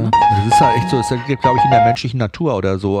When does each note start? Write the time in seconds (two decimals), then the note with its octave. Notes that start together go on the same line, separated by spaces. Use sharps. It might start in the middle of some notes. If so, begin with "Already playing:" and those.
0.13 A#5
0.22 G#5
0.52 G#5
0.63 A#5
1.44 A#5
1.58 G#5
1.72 F5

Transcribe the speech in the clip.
Ne? Das ist halt echt so, das ist, glaube ich, in der menschlichen Natur oder so,